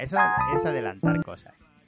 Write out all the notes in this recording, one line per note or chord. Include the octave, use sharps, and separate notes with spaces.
F#5 G#5 A#5 C6 D#6 G#6
C2 A5 B5 D#6
F4 A4
E3 D4 F6